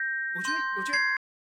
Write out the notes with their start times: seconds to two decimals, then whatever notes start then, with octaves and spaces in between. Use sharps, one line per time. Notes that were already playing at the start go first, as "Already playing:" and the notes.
Already playing: G6 A#6
0.45 C6 G6
0.93 G#6 C7